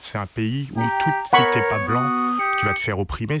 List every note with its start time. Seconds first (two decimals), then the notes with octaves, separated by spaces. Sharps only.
0.77 G4 G5 A#5
1.33 B3 A#4 C#5 F#5 B5 C#6
1.88 F#4 D#6
2.39 G4 C#7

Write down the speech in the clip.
C'est un pays où tout, si t'es pas blanc, tu vas te faire opprimer.